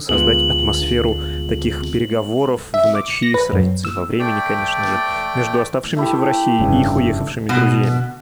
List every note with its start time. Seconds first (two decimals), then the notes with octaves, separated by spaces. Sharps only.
0.09 D2 G#3 B3 F4 G#4 F#7
2.74 E5
2.95 D6
3.10 C#7
3.23 A#6
3.34 B4
3.53 F#2
3.85 E6
4.19 A3 D5 G5
5.97 A3 E4 G4
6.59 F1 G2 C#3 C#4 G#4
7.49 B2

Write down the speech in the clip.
создать атмосферу таких переговоров в ночи с разницей во времени, конечно же, между оставшимися в России и их уехавшими друзьями.